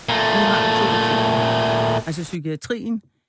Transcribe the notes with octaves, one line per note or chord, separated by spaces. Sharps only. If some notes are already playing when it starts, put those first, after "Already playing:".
A#2 A3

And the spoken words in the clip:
Nu har vi to eksempler. Altså psykiatrien